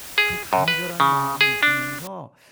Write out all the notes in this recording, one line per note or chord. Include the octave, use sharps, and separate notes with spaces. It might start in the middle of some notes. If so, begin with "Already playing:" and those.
G#4
F#2
B4
C#3
G#4
D4